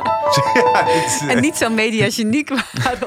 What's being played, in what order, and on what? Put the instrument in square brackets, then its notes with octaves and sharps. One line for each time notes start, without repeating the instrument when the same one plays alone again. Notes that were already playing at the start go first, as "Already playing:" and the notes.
[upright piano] B5
[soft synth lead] E5 [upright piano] A5
[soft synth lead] D5 [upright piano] B5
[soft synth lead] C#5
[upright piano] A5
[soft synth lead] B4
[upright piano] A5
[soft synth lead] B4 [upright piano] A5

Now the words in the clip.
Ja, is, eh, En niet zo mediageniek waren.